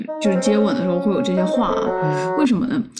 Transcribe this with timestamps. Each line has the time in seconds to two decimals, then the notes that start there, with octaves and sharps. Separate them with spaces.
0.09 D#4
0.24 C#4
0.35 C4
0.46 C#4
1.37 D#4
1.54 C4
1.70 A3
1.86 F#3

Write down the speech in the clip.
就是接吻的时候会有这些话啊，嗯为什么呢？